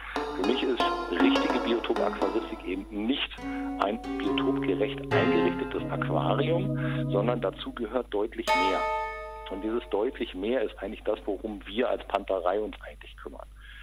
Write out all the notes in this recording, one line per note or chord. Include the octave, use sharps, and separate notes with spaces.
D3
G#4
F4
C#4
C#5
E4
G#3
E4
B3 C#4
C#4 G4
C#3 F4
F3 C4 G#4
C#3 B3 D#4
A4 D#5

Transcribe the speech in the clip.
Für mich ist richtige Biotop-Aquaristik eben nicht ein biotopgerecht eingerichtetes Aquarium, sondern dazu gehört deutlich mehr. Und dieses deutlich mehr ist eigentlich das, worum wir als Panterei uns eigentlich kümmern.